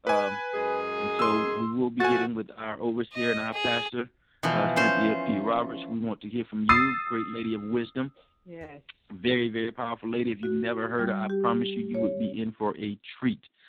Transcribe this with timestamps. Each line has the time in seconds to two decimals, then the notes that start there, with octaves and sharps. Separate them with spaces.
0.07 B4 G#5
0.54 F#2 G#3 G#4
1.19 C6 E6
2.00 F3 A3 F#4 G#5 A6
3.13 D#5
3.53 G#4
4.43 B2 E3 F3
4.76 C#4 C5
6.69 D#6 E6 A6 C7 D#7
10.43 F#4
10.99 G3
11.30 G4
11.95 C#5